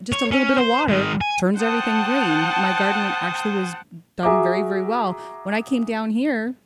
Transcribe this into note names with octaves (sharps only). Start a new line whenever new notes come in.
C#5
C#4
C5
D#3 G#3
G#5
C5 F#5 G5 A5 D#6
F#4 G#4 E5 A#5 D6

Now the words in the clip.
just a little bit of water turns everything green. My garden actually was done very, very well. When I came down here